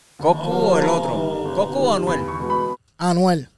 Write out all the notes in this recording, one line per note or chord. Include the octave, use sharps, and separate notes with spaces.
D#2
C#3 G3 A#3
G1 A#5
G2 D#3 G3
G1
G2 D#3 G3
E2 B5
C#6
B2 G#3 B3
B5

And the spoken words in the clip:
¿Cocu o el Oh. otro? ¿Cocu o Anuel? Anuel.